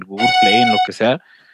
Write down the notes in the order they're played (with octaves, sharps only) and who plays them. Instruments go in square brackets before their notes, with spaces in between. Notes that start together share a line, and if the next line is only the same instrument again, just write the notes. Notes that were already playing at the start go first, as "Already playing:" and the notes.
[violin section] F#5